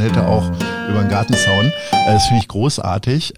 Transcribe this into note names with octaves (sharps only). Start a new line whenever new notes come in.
F2
A#3
G#5
D5
G5